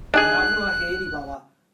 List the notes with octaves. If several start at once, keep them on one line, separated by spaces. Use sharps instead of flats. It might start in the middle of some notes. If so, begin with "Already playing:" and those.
D4 D#4 G#4 G#5 F#6